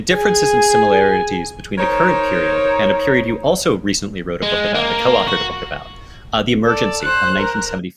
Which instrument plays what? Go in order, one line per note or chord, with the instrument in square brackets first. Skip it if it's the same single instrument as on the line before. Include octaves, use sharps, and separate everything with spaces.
[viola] G#4 G#5
[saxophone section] D#4 A#4 C5 C#5
[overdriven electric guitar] G#3
A#3
F#4
[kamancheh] A4 D5
C5 F#6
A#4